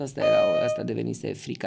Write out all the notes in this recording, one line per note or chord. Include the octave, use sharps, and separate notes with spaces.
D#5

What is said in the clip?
Asta, era, asta devenise frică.